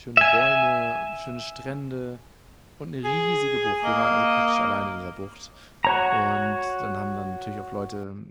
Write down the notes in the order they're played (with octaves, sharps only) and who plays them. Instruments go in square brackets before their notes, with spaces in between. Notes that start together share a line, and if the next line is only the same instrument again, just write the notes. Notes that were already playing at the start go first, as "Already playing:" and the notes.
[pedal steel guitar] E5 G#5
[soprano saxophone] G#4
[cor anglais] A#3 [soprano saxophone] D#5
[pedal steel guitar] F#4 C#5 A#5